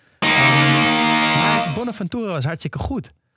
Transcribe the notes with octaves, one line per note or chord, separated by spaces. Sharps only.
A#3 D#4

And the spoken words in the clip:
Ehm, maar Bonaventura was hartstikke goed.